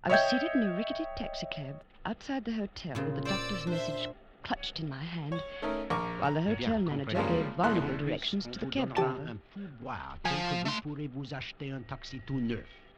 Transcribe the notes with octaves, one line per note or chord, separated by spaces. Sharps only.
C#5 D#5 E5 G5 G6 G#6
A#2 C#3 F4
C5 D5 E6
D4 C5 E5
C#5
A3 C#4 D#4 A#4
A#1 A#4 C#6 D6
A#5
C#3 F3 G3 G#3 A#3
E2 B2 A3 C6 F#6
G4 A5
F3 G#5
A3 C6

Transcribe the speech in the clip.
I was seated in a rickety taxicab outside the hotel with the doctor's message clutched in my hand, while the Eh bien, hotel manager gave Et en valuable directions to the vous cab donnera driver. un pourboire tel que vous pourrez vous acheter un taxi tout neuf.